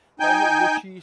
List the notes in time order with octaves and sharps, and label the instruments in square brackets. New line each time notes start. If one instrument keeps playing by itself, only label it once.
[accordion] D#4 G5 G#5 G6